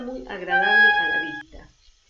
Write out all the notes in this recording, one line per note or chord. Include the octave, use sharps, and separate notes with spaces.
G5
G#5